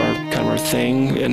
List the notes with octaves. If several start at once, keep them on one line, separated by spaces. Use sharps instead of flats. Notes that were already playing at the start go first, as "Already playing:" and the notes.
Already playing: D#3 F4
D#4
C4